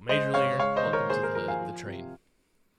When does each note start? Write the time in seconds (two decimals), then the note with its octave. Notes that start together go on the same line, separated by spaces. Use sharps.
0.09 G#3 C5 D#5
0.34 C#3 C#5 F5
0.59 G#3 C#5 F5
0.76 C5 D#5
0.85 D#3
0.93 A#4 C#5
1.10 A#3 G#4 C5
1.23 A#4
1.35 F3 A#4
1.48 F5 G#5
1.61 F3
1.86 C3